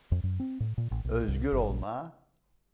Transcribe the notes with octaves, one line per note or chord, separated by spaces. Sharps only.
F2
F#2
C4
A2
A#2
A1
B1
C2
F#1
A#1